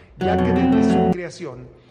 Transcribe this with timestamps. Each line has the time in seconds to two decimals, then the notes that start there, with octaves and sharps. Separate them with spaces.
0.21 F2 F#3
0.38 B2
0.56 C4
0.72 F2 A3
0.90 F#3